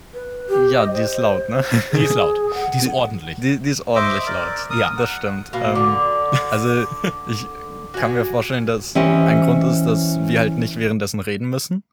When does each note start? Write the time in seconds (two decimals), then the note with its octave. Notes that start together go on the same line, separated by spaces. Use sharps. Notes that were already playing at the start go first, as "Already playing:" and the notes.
0.14 B4
0.49 G4
0.76 D#5
0.92 C5
1.91 G#4
2.54 F#5
3.95 C5 D#5 E5 D6
4.27 A#4 D5
4.70 A#4 D#6
4.97 F#5
5.53 B2 A#3
5.75 D3 D6
7.94 F#4 G#5
8.95 E3 C#4 G4 C5 D#5